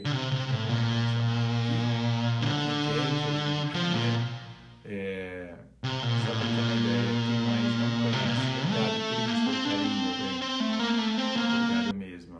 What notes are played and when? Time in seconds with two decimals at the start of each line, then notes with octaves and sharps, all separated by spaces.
0.05 D3
0.12 C3
0.31 C3
0.51 A2
0.69 A#2
2.41 D3
3.74 F3
3.93 A#2
5.84 C3
6.03 A#2
6.22 A2
6.41 A#2
8.13 C3
8.25 A#2
8.37 C3
8.70 A3
9.27 A#3
9.46 C4
9.65 D4
9.84 C4
10.42 C4
10.60 A3
10.79 A#3
10.99 A3
11.18 C4
11.36 A#3